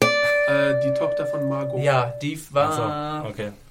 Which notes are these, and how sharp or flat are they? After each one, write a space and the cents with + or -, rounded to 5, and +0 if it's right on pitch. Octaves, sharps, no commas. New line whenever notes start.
D5 -10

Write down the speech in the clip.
Äh, die Tochter von Margot. Ja, die war so, okay.